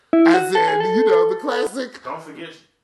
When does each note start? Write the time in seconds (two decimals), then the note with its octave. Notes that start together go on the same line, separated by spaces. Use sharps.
0.13 E4
0.34 F#4
0.55 A4
0.68 G#4
0.80 A4